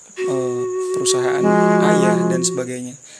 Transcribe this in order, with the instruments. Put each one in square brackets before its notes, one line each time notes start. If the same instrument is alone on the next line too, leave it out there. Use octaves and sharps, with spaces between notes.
[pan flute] F#4
[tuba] F3 [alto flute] G#3